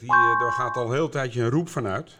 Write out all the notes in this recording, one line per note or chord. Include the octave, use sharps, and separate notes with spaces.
G#5 C6 C#6 G6